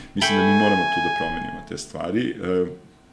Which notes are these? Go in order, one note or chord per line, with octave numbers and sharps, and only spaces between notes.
A3 G5 G#5 B5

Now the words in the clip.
Mislim da mi moramo tu da promenimo te stvari e,